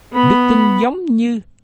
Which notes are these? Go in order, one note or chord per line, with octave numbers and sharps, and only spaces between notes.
B3 B5